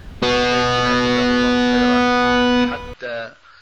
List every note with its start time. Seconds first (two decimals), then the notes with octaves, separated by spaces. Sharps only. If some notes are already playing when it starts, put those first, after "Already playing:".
0.23 B3 F#4